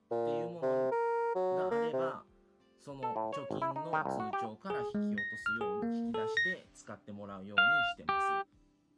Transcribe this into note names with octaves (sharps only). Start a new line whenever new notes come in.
A#2
C3
A#4
F#3
A#3
C3
A4
A2
C#5
G#1
E4
D#4
D#3
C2
F#4
G4
G#4
G#3
A#6
F6
G#4
A#3
A4
A#6
F5
G4